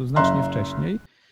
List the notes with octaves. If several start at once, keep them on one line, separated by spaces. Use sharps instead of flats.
F#1 C#3 E5 A#5 C6 F#6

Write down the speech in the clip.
znacznie wcześniej.